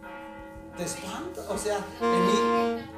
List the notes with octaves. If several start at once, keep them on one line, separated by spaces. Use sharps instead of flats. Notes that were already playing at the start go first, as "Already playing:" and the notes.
A#3 F4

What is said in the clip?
Te espantas. O sea, en